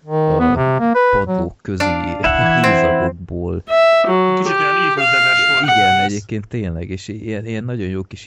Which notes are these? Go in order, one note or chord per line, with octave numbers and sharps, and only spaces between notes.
D#3
B3
C3
A#3
B4
F#3
D4 D5 F5
E4 E5 F#5
E3 G#6
C4
E5
F#3
G4
F5
F#5